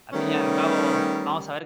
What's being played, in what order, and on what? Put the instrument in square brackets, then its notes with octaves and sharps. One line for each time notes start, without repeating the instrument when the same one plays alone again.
[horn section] D#3 G3 A3 B3 C#4